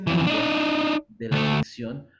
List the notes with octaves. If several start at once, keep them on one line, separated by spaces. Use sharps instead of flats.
F2 E3
D4 D#4
D2 A3